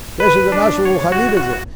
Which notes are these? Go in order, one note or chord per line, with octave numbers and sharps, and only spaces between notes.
B4
D4
C#5
F#4
F#4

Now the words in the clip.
יש איזה משהו רוחני בזה,